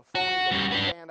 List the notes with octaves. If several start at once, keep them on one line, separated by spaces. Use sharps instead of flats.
F#4
G3 C#4
D4 B4